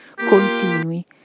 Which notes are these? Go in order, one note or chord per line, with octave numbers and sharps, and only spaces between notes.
A#3 F4 G4